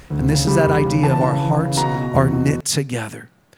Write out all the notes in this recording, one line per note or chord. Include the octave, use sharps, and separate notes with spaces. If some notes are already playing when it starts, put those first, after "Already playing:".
D2
C#3
G3
E2
C#3
E3 A5
C#3
E3
C#3
B2 A#5
B2
E2
B2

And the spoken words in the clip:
And this is that idea of our hearts are knit together.